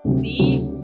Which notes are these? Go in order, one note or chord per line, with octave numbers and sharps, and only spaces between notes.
D2 C3 F#3
D2 C3 F#3